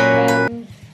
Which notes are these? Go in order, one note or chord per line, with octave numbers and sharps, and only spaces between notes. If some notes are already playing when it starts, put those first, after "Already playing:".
Already playing: A#2 F#3 A#3 C#4 B4
B4